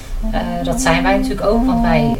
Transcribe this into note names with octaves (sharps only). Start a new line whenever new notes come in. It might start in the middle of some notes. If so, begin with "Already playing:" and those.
A3
A3
A#3
C4
A#3
C4
A#3
C4
A#3